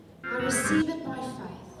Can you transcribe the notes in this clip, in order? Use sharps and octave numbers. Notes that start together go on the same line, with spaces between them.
C4 F4
F2 C3 F#5 A#5 E6
G#4 C#5 E5 G5
G2 C3 G3 G#3 C4 C#4